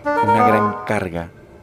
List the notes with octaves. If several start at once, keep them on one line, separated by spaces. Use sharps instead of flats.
D4
A#4
A#4
B3
G#3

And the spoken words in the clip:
una gran carga